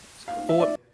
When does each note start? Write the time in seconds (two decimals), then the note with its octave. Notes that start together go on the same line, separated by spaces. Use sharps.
0.28 F5
0.49 E5
0.60 D5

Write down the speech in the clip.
Och